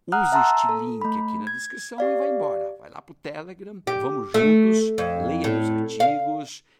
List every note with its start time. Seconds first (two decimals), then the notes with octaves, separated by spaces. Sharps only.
0.12 F#5 A#5 D#6 F6 F#6
0.32 E5 A5 A#5 C6 E6
0.69 A4
1.01 A3 B5
1.47 G#6
1.98 G4 D5 F5
3.87 G4
4.34 A3
4.98 F2
5.44 A2
6.00 F5